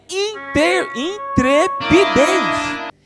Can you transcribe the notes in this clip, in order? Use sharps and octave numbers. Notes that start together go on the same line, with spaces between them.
C#4
C#5
A#3 D4 E4 D#5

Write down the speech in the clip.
inter, intrepidez,